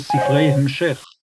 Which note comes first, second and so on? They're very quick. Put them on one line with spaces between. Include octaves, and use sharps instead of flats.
G#5 F#5 C5 D#5 C#5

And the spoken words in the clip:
ספרי המשך,